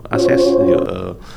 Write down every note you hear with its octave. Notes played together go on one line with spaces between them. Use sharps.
C#4 F4 F#4 C5 C#5